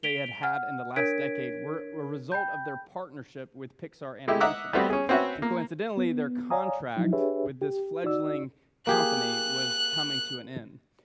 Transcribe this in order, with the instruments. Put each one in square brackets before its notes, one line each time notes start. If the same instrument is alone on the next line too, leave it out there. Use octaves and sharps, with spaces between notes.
[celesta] B6 D7 F7 G7
F#5 F6
D4 A#4 C#5 G#6 B6 D7
G5 B5 G6
[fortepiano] G#3 A3 E4 G4
D#5 E5 F#5 A#5 D6 E6
G3 A3 B3 C4 F#4 G4
C#4 G#4
C4 C#4 F#4 B4 E5
A#3
[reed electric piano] B3
C#5 D5 F5 G#5 A#5 D#6
F3 F#3 D#4 E4
D4 G4 G#4 B4 C#5 E5
G4
D#4 F#4 D5 E6
[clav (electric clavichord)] A#3 G4 G#4 [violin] F#6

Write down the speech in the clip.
they had had in the last decade were a result of their partnership with Pixar Animation. And coincidentally, their contract with this fledgling company was coming to an end.